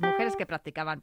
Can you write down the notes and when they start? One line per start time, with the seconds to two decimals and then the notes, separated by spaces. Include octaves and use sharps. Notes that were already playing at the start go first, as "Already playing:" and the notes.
0.03 G4